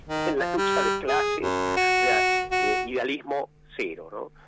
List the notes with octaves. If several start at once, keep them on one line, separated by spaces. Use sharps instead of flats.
D#3
F3
G3
G#4
F#2
F#4
F#4